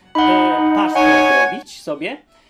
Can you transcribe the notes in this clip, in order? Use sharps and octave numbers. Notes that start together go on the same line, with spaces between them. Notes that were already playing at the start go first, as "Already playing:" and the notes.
D#4 F#5 B5
C#5 F#5 G#5